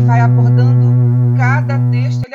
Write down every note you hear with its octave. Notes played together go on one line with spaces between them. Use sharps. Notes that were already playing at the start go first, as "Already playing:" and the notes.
Already playing: B2
B2